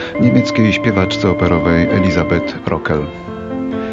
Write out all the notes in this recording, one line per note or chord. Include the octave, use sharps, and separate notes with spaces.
D4 C6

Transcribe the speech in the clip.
niemieckiej śpiewaczce operowej Elisabeth Rockel.